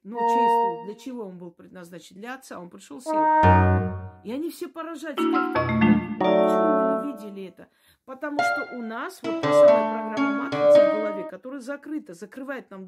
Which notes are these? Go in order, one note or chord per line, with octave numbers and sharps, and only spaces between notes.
A#3 A#5
D#4
F#2
A#3 D4 E4 F#4
F#5 C6 E6 F6
F2 B2 D#5 C#6
A3
F3 G#3 A3 D4 F4
F#3 A3 D#4 D5
F5
E4
D3
A3
C#4
D3
D#4